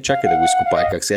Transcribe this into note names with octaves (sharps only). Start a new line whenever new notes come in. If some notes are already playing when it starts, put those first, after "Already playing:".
F5
F#5
F#5
F#5
F5
D#5